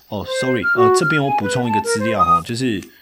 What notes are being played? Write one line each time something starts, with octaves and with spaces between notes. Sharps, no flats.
C5
F6
F#4
F6
G#5
B4
A5
A#4
C5
D#6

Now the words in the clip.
哦，sorry，呃，这边我补充一个资料，哦，就是。